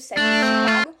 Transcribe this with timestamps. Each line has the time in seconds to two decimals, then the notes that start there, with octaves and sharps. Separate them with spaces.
0.17 A3 D4
0.42 C4
0.67 F4